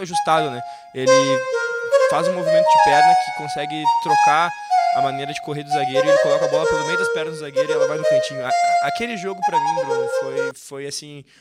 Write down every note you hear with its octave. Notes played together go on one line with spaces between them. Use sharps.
G#5
F5
C5
A#4
C#5
C5
C#5
D#5
A#5
G#5
F#5
A#5
G#5
F#5
F5
F#5
C5
C#5
D#5
C#5
C5
C5
A#4
C5
A#4
C5
D#5
F5
G#5
A#5
G#5
C5
A#4
C5
A#4